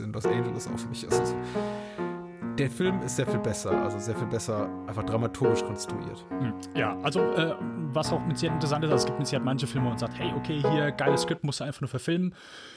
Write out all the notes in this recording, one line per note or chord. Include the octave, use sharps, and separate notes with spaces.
F3 F#4 A#4
A#2
B1 F#4 A#4
G#3
F3
A#2
B1
G#3
G#3 F4 G#4
F3
F#2
F#2
G#3 F#4 A#4
F3
F#2
F#2
G#3 F#4 A#4
A#2
B1
B1
G#3 F#4 A#4
A#2
B1
B1
G#3 G#4 B4
F3 G#4 B4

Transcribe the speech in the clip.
in Los Angeles auf mich. Also so, der Film ist sehr viel besser, also sehr viel besser einfach dramaturgisch konstruiert. Hm. Ja, also äh, was auch mit sehr interessant ist, also es gibt mit Sicherheit manche Filme, wo man sagt, hey, okay, hier geiles Skript, musst du einfach nur verfilmen.